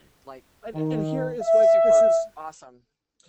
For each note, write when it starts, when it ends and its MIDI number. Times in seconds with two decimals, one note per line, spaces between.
0.74 1.28 51
1.41 2.20 76